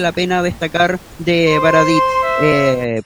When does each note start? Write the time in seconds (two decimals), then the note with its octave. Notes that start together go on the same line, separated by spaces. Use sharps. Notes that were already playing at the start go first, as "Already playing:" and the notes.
1.49 C5 C6
2.23 E5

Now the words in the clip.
la pena destacar de Baradit, eh,